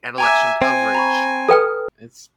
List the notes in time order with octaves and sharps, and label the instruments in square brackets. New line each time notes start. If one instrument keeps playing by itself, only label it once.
[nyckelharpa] E5 G#5 [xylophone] G5 A#5 D6
[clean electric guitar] C4 [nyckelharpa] G#5
[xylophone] A#5 B5 C#6
[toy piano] A4 B4 G5 [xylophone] D#6 F6